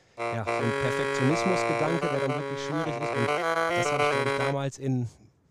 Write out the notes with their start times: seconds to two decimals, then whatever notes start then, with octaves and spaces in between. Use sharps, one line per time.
0.19 A#2
0.47 A#2
0.60 C#3
1.30 A#2
1.87 C#3
2.01 D3
2.16 C#3
2.28 D3
2.39 C#3
2.72 E3
2.85 A#2
3.00 A#2
3.14 C#3
3.27 D3
3.37 F3
3.42 E3
3.55 E3
3.70 F3
3.84 D3
3.98 D3
4.11 C#3
4.25 C#3
4.39 C#3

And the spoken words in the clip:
ja, so ein Perfektionismusgedanke, der dann wirklich schwierig ist. Und das habe ich, glaube ich, damals in